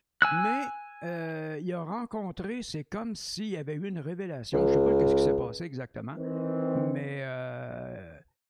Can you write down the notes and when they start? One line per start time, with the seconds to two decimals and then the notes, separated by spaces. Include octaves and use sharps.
0.22 G#5 E6 F#6
4.53 C#2
6.15 D#3 E3 C4